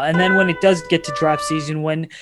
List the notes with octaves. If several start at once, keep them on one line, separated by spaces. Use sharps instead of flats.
B4 B5
D5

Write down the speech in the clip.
And then when it does get to draft season, when,